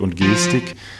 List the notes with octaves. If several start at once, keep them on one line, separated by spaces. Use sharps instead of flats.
F3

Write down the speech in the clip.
und Gestik